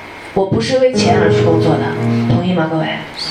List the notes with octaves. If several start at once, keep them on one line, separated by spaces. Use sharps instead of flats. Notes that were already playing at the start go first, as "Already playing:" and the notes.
F#1 A2 D#3 G#3
A#2
A#2 A#3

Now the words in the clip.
我不是为钱而去工作的，同意吗，各位？